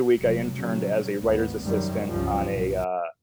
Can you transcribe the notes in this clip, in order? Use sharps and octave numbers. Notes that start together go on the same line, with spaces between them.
F1 F#3
A#2 C#3 F#3 G3
G#1 D2 B3
F#2 C3 D#3 G3
G1 C#2 F#2 F3 G3 C#4
C2 A#2